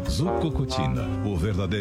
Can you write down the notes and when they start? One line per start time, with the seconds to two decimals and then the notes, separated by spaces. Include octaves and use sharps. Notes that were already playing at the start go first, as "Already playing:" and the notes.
0.19 A4
0.25 A#2 G4
0.69 C3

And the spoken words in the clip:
Zuco Cucina, o verdadeiro